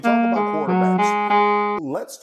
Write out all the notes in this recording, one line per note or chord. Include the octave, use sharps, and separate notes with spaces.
A#3
G#3
F#3
G#3
G#3